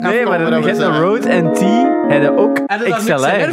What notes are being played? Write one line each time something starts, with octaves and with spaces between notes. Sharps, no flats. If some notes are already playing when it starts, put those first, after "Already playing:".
Already playing: A#3
G#4
A#3
G#4
C#4
A#3 B4
D#4 D#5
G#4
F4 F5
G#4
D#4 D#5
A#3 C#4 C#5
C#4